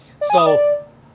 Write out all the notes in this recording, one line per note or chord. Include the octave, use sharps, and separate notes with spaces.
D5
G#5
D#6
D5